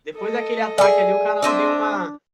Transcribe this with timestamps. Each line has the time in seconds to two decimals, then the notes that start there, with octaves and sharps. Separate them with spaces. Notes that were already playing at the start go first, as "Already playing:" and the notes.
0.16 A4 D#5
0.78 G#4 D5 E5
1.42 C4 D4 D#5 E5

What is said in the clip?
Depois daquele ataque ali, o canal deu uma.